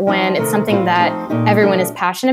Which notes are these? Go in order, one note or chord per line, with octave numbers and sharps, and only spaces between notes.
F3 C4 D#4 G4
C3 D#3 A3
A2 G3 C4 F4
F3 A3 C4 D#4 G4
A#2 A3 D#4 G4
C3 F3 A3 D4 G4